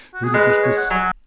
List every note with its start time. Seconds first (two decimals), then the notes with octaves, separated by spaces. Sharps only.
0.14 F#4
0.24 G#4
0.34 G#3 B4
0.49 B4
0.63 C#5
0.77 F#5
0.91 F#3 G#5